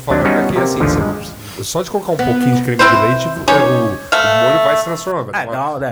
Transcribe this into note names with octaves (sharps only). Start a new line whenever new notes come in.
D#2 C3 F#3 D4
G3 B3 C#4 D#4 F4 F#4
C3 A#3 G4
A1 D#2 D3 F3
G2 G#3
B3
C4 E4 B4 C5
C#4 D#4 G4 C#5
A3 F5